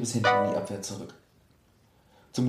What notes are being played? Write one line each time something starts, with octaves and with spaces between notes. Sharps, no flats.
B4 D5 D#5 F#5 B5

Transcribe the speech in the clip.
bis hinten in die Abwehr zurück? Zum